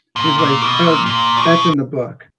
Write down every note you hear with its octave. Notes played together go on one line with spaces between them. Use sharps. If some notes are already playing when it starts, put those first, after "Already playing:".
A#2
A#2
B2
A#2
A#2
B2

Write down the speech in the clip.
She's like, "Oh, that's in the book.